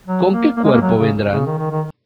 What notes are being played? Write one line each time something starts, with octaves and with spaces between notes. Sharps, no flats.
F#3
A#3
A#3
G#3
A#3
F#3
C#3
C#3
D#3
D#3
D#3